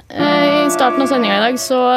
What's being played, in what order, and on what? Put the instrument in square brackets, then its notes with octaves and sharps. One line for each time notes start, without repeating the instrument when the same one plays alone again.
[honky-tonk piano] F3 G#3 F5 [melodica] D4 D6 [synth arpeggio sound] F4 [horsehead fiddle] C#5 E5